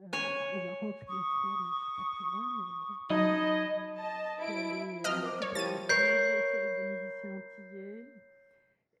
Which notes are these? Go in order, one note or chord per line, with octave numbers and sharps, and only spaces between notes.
C#5 G#5
C#6 D#6
F#3 D#4 D#5 A5 B5 G#6
D#5 A5
E4 D7
F3 F#3 C4 D#5 F6
A#4 C5 D6
C#5
F3 G3 E4 A6 D#7
A#4 B4 C#5 G6 C7